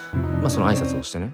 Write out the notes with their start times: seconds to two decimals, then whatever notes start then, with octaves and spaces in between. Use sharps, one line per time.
0.13 F2 C3 F3 E4
0.23 D#4
0.33 D4
0.43 D4
0.53 C#4
0.73 C4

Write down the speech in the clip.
まあその挨拶をしてね。